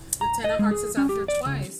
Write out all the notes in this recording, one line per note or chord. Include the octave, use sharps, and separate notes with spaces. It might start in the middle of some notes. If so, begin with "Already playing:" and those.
A#5
D#5
G#3
G#4
C#4
G4
D5
C#2